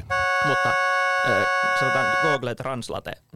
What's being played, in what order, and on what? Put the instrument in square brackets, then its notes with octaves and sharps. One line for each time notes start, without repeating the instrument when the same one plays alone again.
[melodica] C#5 F#5